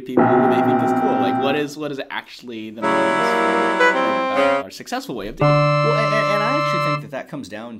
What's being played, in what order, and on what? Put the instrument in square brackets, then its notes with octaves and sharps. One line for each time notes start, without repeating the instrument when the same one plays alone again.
[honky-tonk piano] A#1 B2 [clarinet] C4
[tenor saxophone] C#3 [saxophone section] F#3 G3 E4
[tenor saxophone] A#3
B4
C4
[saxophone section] C#3
[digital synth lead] D3 [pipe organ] D5 C6 E6